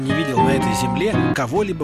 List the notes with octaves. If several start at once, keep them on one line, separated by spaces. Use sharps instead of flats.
G#4 D5 D#5
F2 D#3 A#3 G4 A5
F#3 C4 A#5
G2 B2 E3 C#4 D#4 F4